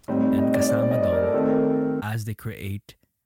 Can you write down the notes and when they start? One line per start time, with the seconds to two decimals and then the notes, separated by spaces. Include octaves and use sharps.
0.08 A2 G3 C4 D#4
0.39 D#5
0.54 D5
0.70 C5
0.81 D5
0.91 D#5
1.02 D5
1.12 A#4
1.22 A4
1.33 D#3 A3 C4 D#4 A4
1.48 A#4